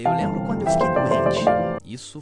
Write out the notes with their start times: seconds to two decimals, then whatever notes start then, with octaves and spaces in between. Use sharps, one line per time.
0.05 E3 F5 A5
0.21 G1
0.36 C3
0.51 F2
0.66 E3 E5 G5
0.81 G1 C5 E5
0.96 C3 D5
1.11 F2 C5 E5
1.26 A1 D5
1.37 C5
1.41 A1
1.47 D5 F5
1.57 E3